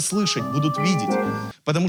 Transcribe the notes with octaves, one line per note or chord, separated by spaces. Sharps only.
G#4
C2 D5
G#3 G5 B6 D7
F#3 G#3 A#3 D4 C5 F#5 G5
A1 G6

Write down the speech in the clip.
слышать, будут видеть. Потому